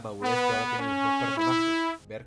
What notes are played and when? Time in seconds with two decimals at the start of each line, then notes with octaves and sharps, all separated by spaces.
0.21 B3
0.79 C#4
1.37 E4